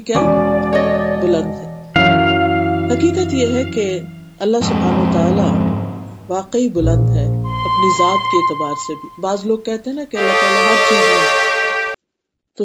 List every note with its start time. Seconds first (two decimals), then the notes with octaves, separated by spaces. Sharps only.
0.14 E1 C#4 D5 D6
0.73 C#5 D#5
1.96 F#2 E3 F#3 F5
4.61 F2 G#2
6.78 A#1
7.50 C6
10.18 G4 A4 C#5 D#5 F5